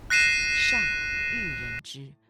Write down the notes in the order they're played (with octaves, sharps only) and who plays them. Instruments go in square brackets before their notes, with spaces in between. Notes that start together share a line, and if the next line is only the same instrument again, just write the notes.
[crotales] F#6 A#6 C7 D#7 E7